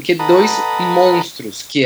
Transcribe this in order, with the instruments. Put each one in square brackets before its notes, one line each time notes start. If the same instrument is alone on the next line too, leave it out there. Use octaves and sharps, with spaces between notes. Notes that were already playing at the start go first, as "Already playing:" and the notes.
[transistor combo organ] A4 B4 D#5 F#5 A#5